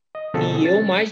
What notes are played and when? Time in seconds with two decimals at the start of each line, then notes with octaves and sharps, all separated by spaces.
0.15 D#5
0.34 B2 D3 F3 C4 G#4 A4
0.64 C#4 A6